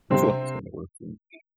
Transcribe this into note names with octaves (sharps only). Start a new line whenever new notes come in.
C3 C4